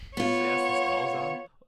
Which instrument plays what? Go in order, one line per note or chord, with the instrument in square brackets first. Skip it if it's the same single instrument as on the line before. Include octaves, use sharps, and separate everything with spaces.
[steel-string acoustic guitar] B3 F4 [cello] C#5